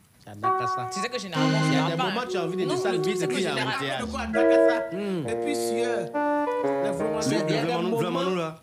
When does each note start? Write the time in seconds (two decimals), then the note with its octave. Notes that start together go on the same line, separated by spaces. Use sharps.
0.43 F#4
1.35 D#3 C4 C6 F#6 C7
2.26 F#4
3.99 D2
4.34 E4 A#4 C#5 E5
5.25 A#2
6.14 D4
6.46 B4
6.63 C#3
6.99 D#3
7.36 D#3
7.52 D2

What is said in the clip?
C'est à Dakassa. tu sais que généralement, on se Il y a parle des pas. moments hein. où tu as envie de descendre vite c'est et que puis il y a un embouteillage. De quoi Dakassa? Et puis Sieur. Vraiment Il là.